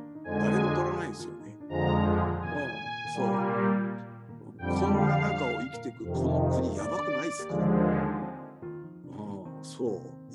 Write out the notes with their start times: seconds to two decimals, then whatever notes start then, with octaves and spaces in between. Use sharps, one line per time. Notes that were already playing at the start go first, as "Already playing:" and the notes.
0.24 F2 D3 G#3 G#5
1.69 F2 D3 F3 G#3 A#5
2.41 G#5
3.14 A#2 G3 A#3
4.58 F2 D3 G3 G5
4.94 F5
6.03 F2 C3 D#3
6.75 D5
7.48 D#2 D3 F3 G#3